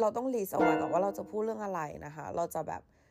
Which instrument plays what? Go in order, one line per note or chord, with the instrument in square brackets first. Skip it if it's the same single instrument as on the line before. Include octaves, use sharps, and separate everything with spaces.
[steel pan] D#4 A#4 B4 F5 F#5 A5